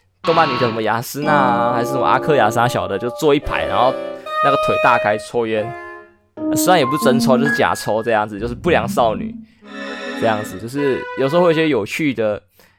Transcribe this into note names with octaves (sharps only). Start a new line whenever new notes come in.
F#3 E4
G1 D5 G#5 D6
C#2
C3 F#3 E4 D5
D#5
G#3 F4
D#4
C6
A#3
G#6
E1 A#1 C3
E1 F#2
F2 F3 G#3 B3
C3 G3 A3
D#1 C2 E3
D#1 B1 A3 B3
G#3 B3 C#4 E6 A6 A#6
B4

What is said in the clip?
动漫女角什么雅斯娜啊，还是什么阿克雅莎小的，就坐一排，然后那个腿大开抽烟，虽然也不是真抽，就是假抽这样子，就是不良少女这样子，就是有时候会有一些有趣的，